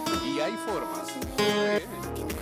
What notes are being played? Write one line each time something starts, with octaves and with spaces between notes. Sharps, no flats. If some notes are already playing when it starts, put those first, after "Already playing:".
E4
G#3